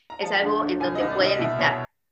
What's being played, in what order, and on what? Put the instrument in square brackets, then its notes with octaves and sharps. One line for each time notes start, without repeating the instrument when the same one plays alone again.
[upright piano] A#5
F3 A5
D2
D2
C2 G#5
D#5
C2
D5
C2 D#5
B2 E5
B2 C#5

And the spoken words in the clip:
es algo en donde pueden estar.